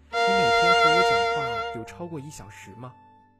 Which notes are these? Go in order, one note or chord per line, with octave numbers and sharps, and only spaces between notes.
A#4 F5